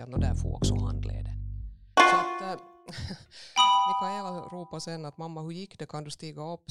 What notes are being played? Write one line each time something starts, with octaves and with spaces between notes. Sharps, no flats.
E1
G1
F4 F#4
G5 B5 D#6 F#7